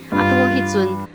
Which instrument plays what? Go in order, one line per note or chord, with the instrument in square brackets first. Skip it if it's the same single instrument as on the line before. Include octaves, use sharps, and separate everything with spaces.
[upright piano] G2 [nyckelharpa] F4